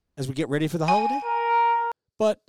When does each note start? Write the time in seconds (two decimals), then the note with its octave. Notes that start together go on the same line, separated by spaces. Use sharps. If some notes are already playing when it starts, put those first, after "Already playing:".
0.88 G#5
1.25 A#4